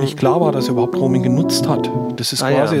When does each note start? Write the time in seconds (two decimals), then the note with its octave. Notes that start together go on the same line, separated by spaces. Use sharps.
0.25 F#4
0.42 G#3
0.59 B3
0.76 F#4
0.93 F#3
1.10 B2
1.26 C#4
1.43 E4
1.60 B2
1.77 A4
1.94 B2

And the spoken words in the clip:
nicht klar war, dass er überhaupt Roaming genutzt hat. Das ist ah, quasi, ja.